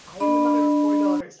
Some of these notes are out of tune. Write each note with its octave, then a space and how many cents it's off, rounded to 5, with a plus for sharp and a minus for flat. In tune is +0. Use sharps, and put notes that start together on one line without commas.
D4 +0 D#5 -45 B5 -5